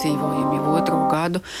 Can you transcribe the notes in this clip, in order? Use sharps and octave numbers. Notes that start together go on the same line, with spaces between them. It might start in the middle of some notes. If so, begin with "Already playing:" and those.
Already playing: C4
G3
D#4
C4
G3
G3
D#4
C4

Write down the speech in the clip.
dzīvojam jau otro gadu,